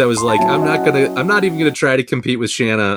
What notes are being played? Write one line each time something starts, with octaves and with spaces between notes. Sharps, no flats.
C6
A5
F#3 C#4 E4 E5 G#5
D#5 F#5